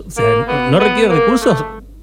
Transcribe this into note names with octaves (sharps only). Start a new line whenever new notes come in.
A#3
B3
B3
A#3
A3